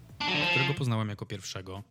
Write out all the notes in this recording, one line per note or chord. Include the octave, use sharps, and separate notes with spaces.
D4
F#3
D3
F3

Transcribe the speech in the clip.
którego poznałem jako pierwszego.